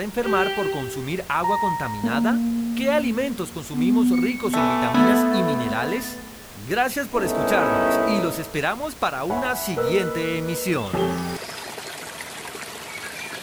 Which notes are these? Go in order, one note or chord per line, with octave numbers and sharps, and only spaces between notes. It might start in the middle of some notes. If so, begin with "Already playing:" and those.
G4
A#5
A#3
B3
C#7
E3 A3
A3 B3 E4 A6
C2 A3 B3 C#4 D#4 E4
C#5 E5 F#5 G#5 B5
A#3 A#4 B4 D#5 E6
E7
F2 G4 A4 C#5 G#5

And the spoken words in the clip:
enfermar por consumir agua contaminada? ¿Qué alimentos consumimos ricos en vitaminas y minerales? Gracias por escucharnos y los esperamos para una siguiente emisión.